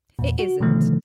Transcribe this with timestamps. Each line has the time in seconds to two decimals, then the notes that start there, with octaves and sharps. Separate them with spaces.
0.19 E2 A#2
0.39 F#4
0.60 B2 D3 D#3 F3 A3